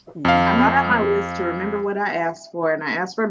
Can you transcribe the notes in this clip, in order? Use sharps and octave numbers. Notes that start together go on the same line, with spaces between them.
F2 F5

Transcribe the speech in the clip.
I Mhm. brought out my list to remember what I asked for, and I asked for a